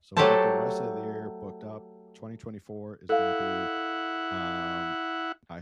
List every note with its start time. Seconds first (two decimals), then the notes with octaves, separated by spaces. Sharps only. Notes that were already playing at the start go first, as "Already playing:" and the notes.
0.17 F#3 A3 G4 A4 C5 A5
3.09 E4 A4 F5 F#5